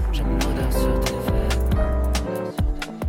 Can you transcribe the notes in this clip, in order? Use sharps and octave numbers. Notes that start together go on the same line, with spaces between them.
C3 E3 G3
C3 E3 G3 C5
A2 G3
A2 G3 D#5
A2 F#3 C5